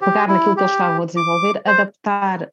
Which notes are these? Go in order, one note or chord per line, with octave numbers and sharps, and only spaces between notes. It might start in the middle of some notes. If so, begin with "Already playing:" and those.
G4
E4
G4
D6
C5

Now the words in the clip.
pegar naquilo que eles estavam a desenvolver, adaptar